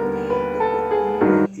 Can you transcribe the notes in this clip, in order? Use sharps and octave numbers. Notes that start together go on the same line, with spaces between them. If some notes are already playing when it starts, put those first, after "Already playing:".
Already playing: D#2 D3 G3 B3 A#4
B4
A4
G#4
G2 D#3 F#3 F#4